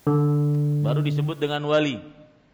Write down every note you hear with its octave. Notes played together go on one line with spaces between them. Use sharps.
D3